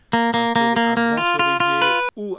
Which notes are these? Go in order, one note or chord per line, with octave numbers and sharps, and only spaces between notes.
A#3
A#3
A#3
A#3
A#3
F4
F4
F4
B4